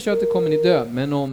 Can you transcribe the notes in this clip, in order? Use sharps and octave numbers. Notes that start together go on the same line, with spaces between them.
A#4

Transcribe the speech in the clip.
köttet kommer ni dö, men om